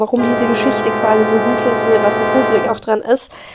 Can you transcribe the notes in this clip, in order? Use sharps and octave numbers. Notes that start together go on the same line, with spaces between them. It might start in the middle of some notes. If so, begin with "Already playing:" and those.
G#2 B2 G#3 A3 F4 G4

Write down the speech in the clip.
warum diese Geschichte quasi so gut funktioniert, was so gruselig auch dran ist.